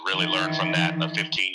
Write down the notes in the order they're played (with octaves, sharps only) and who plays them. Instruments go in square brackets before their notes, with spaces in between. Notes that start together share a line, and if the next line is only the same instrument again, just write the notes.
[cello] D#3 E3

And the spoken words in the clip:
really learned from that in the 15